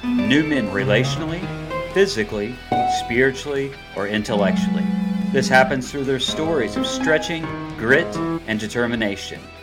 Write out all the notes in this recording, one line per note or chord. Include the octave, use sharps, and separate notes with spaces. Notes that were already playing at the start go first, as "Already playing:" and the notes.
B3
D5
A4
C4
C3
C#3
D#3
D#3
C5
F#5
F#3 G#3
G#2
C4
G#5
D#3
G#2
E3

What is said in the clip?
new men relationally, physically, spiritually, or intellectually. This happens through their stories of stretching, grit, and determination.